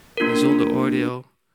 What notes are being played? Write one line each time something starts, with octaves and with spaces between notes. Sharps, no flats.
A#3 D4 F4 A#4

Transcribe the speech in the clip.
en zonder oordeel